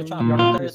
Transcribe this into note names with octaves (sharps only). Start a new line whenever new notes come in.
A#2
F4